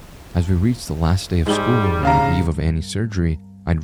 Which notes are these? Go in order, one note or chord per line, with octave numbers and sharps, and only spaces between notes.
G#2 G3
C#3 F5 A#5